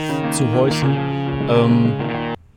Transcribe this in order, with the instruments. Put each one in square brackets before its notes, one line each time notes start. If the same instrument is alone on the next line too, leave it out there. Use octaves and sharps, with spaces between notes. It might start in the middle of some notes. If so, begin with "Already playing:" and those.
Already playing: [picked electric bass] D#3
[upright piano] C#3
A#3
A#3
A#2
[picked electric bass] D#3 [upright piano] A#3
[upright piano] A#2 [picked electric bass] C#3
[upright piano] F3
F3
A#2
G#3
C3
G#3
G#3
[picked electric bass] A#2 [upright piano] D#3
[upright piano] D#3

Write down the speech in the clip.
zu horchen. Ähm,